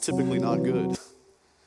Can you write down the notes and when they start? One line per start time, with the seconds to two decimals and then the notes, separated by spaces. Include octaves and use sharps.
0.10 C3 F#3
0.30 G3
0.48 E3 F#3
0.68 E3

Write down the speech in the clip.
typically not good.